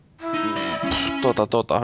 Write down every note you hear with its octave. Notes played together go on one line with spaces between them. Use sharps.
E4
D#4
D5 E5
C#4